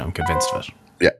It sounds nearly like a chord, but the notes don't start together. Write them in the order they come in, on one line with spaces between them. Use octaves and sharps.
F#5 B5 C6 C5